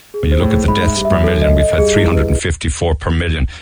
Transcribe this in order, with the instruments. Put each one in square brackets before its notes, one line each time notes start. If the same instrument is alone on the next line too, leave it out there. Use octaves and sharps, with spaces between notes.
[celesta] G#4
C5
[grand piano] A2
[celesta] G#4
[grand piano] G#2 [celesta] B5
[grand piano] G#2 [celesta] E5
[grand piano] G2
[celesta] E5
[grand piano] F#2
[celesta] A4
D#5
D#5
[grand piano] G2 [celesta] G#4
[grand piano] G#2 [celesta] E4
[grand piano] G2
[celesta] B4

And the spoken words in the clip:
When you look at the deaths per million, we've had 354 per million.